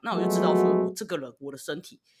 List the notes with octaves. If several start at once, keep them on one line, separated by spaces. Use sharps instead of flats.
F3 F#3 G#3 A3 B3 F#4